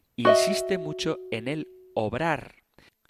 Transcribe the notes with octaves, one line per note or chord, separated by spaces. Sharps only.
F#4 D#5 E5